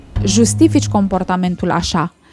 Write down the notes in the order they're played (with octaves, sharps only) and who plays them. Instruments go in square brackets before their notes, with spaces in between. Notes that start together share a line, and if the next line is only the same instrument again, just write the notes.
[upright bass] G#2